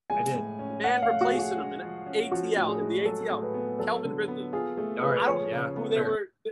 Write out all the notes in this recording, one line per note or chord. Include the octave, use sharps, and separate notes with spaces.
G#3 G#5
A2
C#4
C#4 F#5
F5
A3
F#4
G#4
F#4
G#3
F3
C#4
F3 F#4
A2
G#4
G#3
F#3 A4
A2
B4
B3
F#3 A4
D3
B3
F4 G#4
A3 G#4
G#4 B4
F3 C#5
C#3
B3